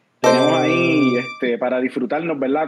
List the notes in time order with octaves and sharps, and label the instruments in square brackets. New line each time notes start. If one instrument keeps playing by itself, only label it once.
[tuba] C3 [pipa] A4 C5 [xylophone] D#5 [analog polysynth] D6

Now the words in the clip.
tenemos ahí este, para disfrutarnos, ¿verdad?